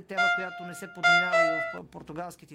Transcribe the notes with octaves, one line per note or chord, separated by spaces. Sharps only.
F5
F5
E5